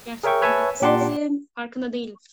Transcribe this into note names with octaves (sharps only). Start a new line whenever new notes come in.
G#4 A#4 C#5 E5 G5 C#6
B4 C#5 E5 G#5 A5 C#6
A#2 G4 F#5 A5 C6 D6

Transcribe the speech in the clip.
Gerçekten haklısınız. Ee, Farkında değilim.